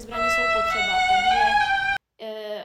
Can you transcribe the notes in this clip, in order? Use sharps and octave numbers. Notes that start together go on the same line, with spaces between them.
E5
F#5
G#5
G5